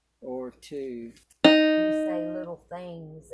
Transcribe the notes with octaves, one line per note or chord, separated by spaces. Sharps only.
D#4